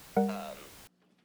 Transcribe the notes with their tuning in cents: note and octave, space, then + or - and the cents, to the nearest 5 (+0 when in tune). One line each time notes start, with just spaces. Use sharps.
G3 +30 A#4 +0 F#5 +0